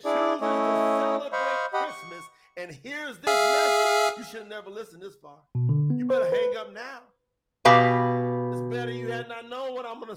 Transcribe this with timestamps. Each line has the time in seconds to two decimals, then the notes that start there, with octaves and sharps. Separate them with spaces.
0.05 D4 E4 G#4 D5
0.41 A3 C#4 E4 C#5 D#5
1.32 C5 D#5 F5 B5 C#6
1.73 G4 D#5 F#5 B5
1.87 C#6
3.27 G#4 E5 F5
5.55 B2
5.69 D3
5.90 B3
6.10 C5
6.32 B4
7.65 B2 G4 B4 F5 G#5